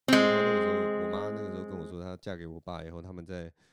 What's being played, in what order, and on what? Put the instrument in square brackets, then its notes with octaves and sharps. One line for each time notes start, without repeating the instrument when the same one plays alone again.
[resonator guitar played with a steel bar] G#3 C4